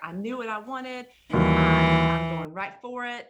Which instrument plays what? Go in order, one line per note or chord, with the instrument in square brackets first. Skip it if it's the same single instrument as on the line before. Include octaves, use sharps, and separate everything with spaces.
[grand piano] D#2 F#3 G3 [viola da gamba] E3